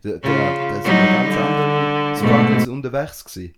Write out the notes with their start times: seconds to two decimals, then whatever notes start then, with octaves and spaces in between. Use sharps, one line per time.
0.23 C#3 F4
0.84 F#3 G3 D#4
1.29 D3
2.21 G#2 B2 A3